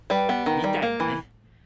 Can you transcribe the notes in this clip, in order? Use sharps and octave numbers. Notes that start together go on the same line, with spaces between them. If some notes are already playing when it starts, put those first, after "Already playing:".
G3 B4
B3
D#3
G3
A#3
E3